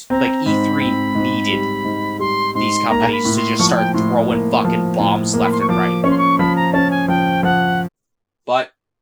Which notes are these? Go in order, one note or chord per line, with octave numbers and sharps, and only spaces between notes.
C4 A#5
G#2 B5
C4
G#2
G3
G#2
G3 C6
G#2 C6
A#3 A#5
B5
A2
C6
F3 C#6
F#5
G5
A2 C6
A#3
F3
A2
A#3
B5
C6
C#6
F3 D6
C#4 C#6
C6
C#6
F3 B5
A#5
C#4 A5
G#5
F3 G5
F3 F#5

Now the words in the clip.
like e3 needed these ah. companies to just start throwing fucking bombs left and right. But